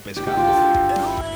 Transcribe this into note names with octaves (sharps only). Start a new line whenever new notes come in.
G4
G4
F4
A4